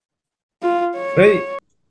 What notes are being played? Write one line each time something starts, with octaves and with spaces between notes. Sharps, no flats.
F4
C#5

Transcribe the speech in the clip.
Freddy,